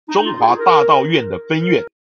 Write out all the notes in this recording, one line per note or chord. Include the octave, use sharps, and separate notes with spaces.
D#4
F4
G#4
A#4
A#4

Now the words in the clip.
中华大道院的分院